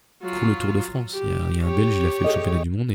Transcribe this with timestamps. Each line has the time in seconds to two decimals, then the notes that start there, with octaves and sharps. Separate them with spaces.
0.22 F#3 F4
1.13 G4
1.62 G4 C#5
2.24 G#4 A4 D#5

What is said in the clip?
courent le Tour de France. Il y a, y a un Belge il a fait le championnat du monde et